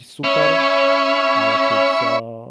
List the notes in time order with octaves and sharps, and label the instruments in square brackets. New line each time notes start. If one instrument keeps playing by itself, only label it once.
[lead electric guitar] C#4 [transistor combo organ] E5 B5 C#6